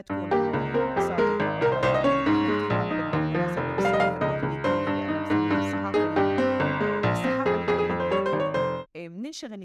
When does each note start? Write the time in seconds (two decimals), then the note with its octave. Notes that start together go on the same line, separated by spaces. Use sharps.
0.10 G2
0.31 A#3 G4
0.53 C#2
0.74 C4 A#4
0.96 F2 G4
1.18 G#3 A#4
1.40 G#1
1.61 C2 A#4
1.72 C5
1.83 C2 C5
1.94 D#5
2.04 C#4 C#5
2.26 G#2
2.48 G#3
2.70 A#1
2.91 D#4
3.13 D#2
3.34 F3
3.57 F1
3.78 G3
3.85 F5
3.93 D#5
3.99 F1 F5
4.21 C#2 D#5
4.43 C#2
4.64 G2 C5
4.87 G2
5.08 D#4
5.30 G#2
5.51 G2
5.73 G2
5.94 D#4 G#4
6.16 G2 G4
6.38 C4
6.60 G1
6.80 G#3
7.03 A#1
7.24 C4
7.45 F2 G#4
7.68 F2 G#4
7.79 G#4
7.89 F2
8.00 C5
8.11 G3 C#5
8.26 C5
8.33 G#1
8.40 C#5
8.54 F1 C5